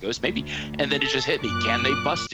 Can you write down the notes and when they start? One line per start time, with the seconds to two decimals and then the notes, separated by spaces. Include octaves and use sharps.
0.17 D2
0.96 A4
1.39 F#2 A#2 D6 F#6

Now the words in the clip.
ghost, maybe." And then it just hit me: Can they bust